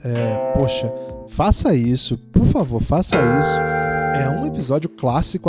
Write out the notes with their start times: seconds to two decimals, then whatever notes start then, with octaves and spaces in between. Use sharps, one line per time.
0.15 C3 B3
3.12 D#2 A4 F5 G5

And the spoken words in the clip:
é, poxa, faça isso, por favor, faça isso. É um episódio clássico